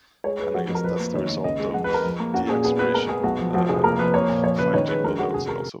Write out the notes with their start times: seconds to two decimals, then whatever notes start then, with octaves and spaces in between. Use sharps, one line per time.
0.24 G#3 C#5
0.39 G#3 B4
0.54 F3 F#4
0.69 F2
0.75 A#4
0.84 F3 B4
0.99 A#3
1.14 D#3 C#5
1.29 D#3
1.44 C#2 D#5
1.59 G#3
1.74 F2 F#5
1.84 B4
1.89 G#3 A#4
2.04 F3
2.19 A#3
2.34 C#4 F#4
2.49 A#2 G#4
2.64 B3 G#4
2.79 B3 B4
2.94 G#3 A#4
3.09 B3 G#4
3.24 B1 F#4
3.39 F3
3.54 F3 F#4
3.69 F1 G#4
3.84 A#3 A#4
3.99 F3 B4
4.14 A#3 C#5
4.29 A#2
4.43 F3 C#5
4.59 F#1 B4
4.74 D#3 C#5
4.89 G#3 B4
5.04 A#1 A#4
5.19 G#3 F#4
5.34 F1 G#4
5.49 A#4